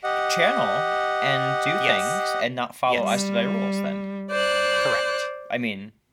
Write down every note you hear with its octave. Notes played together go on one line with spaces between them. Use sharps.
G4 D#5 F#5
G3
C5 D5 F#6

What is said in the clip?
channel and do Yes. things and not follow Yes. Aes Sedai rules. Then Correct. I mean,